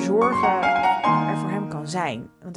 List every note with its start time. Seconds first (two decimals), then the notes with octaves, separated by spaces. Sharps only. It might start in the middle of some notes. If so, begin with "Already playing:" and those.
Already playing: C#3 F#3 A#3 C#4
0.22 C#6
0.32 C6
0.43 F#5 A#5
0.63 F5 G#5
0.76 G#5
0.83 F#5 A#5
1.04 D#3 A#3 D#4 G#5 C6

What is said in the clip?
zorgen er voor hem kan zijn. Want